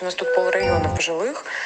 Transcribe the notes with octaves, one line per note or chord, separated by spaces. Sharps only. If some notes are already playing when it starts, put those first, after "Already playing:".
B4
G1 F2 G5 A#5